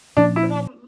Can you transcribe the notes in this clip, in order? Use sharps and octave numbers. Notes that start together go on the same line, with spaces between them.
A#2 F3 A#3 C#4 D4
E4